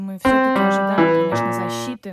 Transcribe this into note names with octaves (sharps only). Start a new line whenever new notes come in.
C4
G3
E3
A#2